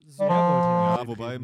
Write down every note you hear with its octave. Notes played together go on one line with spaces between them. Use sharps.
G3
F3